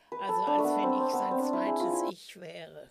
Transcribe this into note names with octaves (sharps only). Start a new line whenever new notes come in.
B4
A4
D4
A3
B3
C4
C4
B3
C4
D4
E4
G#4
F4
E4